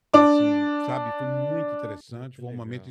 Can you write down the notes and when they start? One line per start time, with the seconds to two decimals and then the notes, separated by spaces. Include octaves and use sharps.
0.14 D4 D6